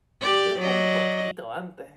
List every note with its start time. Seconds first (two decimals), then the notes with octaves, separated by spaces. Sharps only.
0.22 G4 D5
0.59 F#3 D5 D#5